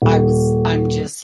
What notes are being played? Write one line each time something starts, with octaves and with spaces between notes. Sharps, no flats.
D#1